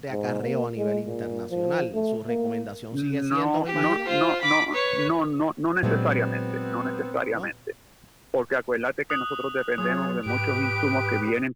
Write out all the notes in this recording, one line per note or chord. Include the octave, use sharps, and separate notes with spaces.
G#2
A#3
G#3
A#2
F3
A3
A#3
G4
F4 C5
B5 D6
B4 C#5
A#2 F#3 G#3 B3 C4 D4
D#6 F#6 F#7
F#3 F4 G#4 C#5 D#6
G#2 G4 B4 D7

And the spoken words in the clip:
de acarreo a nivel internacional. Su recomendación sigue siendo, me imagino. No, no, no, no, no, necesariamente, no necesariamente. Porque acuérdate que nosotros dependemos de muchos insumos que vienen